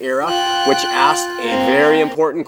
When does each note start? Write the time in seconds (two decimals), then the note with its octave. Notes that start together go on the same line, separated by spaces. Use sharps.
0.24 F4 G5 F#6
1.44 A#3 C4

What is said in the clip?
Era, which asked a very important